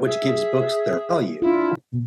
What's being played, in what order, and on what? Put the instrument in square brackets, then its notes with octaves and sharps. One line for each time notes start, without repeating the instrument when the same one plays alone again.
[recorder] G#4 [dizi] E5
[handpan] D4 F4 [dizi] E4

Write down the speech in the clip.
which gives books their value, mm-hmm.